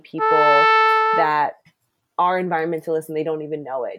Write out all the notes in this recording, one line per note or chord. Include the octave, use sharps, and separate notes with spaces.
A4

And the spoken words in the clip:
people that are environmentalists and they don't even know it.